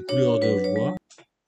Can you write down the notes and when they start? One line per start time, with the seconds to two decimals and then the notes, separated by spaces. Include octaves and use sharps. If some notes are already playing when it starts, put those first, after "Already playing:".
Already playing: F#4
0.09 D4 C#5
0.42 F#3 B4
0.64 C#5
0.76 F#3